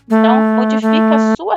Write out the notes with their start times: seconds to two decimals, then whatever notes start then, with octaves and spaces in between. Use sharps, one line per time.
0.10 A3
0.82 A3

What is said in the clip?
Então, modifica a sua